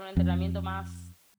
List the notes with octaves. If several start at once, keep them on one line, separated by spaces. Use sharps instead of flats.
F2